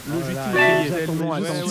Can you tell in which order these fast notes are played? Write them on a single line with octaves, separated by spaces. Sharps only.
F#4 D5 A5 E5